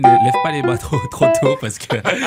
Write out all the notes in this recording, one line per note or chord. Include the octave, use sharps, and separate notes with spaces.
F4 G5
B4
F4
B4
E4 E5
C5